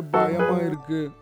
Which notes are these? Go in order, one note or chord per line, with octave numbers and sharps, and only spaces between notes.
F#2 F#4 A4
F#2
G#4 B4
F#3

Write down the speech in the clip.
பயமா இருக்கு